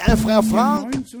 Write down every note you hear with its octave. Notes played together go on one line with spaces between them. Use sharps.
A3